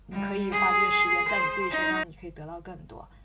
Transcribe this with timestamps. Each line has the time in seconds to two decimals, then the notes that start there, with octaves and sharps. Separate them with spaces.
0.12 G3
0.52 G#4
1.29 C5
1.71 D#4